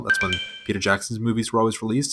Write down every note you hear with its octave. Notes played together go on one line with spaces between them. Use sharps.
G6
D7
G7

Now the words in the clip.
That's when Peter Jackson's movies were always released.